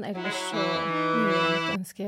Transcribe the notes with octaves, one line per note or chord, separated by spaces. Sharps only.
F#3 E4
G#3
F#3
E3 E4
D#4
E4